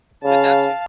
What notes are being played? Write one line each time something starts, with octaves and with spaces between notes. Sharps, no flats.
C#3 F5 A5